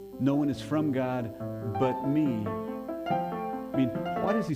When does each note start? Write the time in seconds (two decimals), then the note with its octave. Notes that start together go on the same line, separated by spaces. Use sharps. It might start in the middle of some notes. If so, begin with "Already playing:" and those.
Already playing: G3
0.13 C4
0.33 E4
0.55 A2
0.77 G3
0.97 C4
1.19 E4
1.40 A2
1.62 G3
1.75 G5
1.82 C4 A5
2.04 E4
2.26 F3
2.46 A3
2.67 C4
2.88 E4
3.06 F5
3.10 F3 G5
3.32 A3
3.53 C4
3.74 E4
3.95 F3
4.05 F5
4.16 A3 E5
4.27 D5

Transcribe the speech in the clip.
No one is from God but me. I mean, why does he